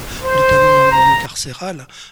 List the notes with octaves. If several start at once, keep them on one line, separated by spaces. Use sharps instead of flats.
C5
A#5